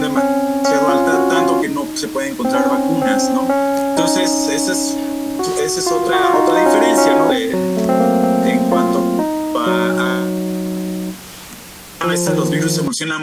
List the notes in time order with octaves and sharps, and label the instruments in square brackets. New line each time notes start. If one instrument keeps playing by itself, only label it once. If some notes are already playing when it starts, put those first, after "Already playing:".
Already playing: [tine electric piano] C4
C#4
C#4
F4
F#4
F4
D#4
C4
C#4
C4
C#4
D#4
F#4
F4
F#4
F4
D#4
D#4
C#4
C#4
C4
F#3
A3
C4
A#3
C4
F4
D#4
F#3
F3
D#3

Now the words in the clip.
demasiado alta, tanto que no se pueden encontrar vacunas, ¿no? Entonces, esa es, otra, otra diferencia, ¿no? En cuanto a los virus evolucionan